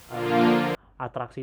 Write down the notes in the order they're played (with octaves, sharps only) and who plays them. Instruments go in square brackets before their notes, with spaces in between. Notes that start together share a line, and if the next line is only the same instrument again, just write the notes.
[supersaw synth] D3 F3 A#3 F4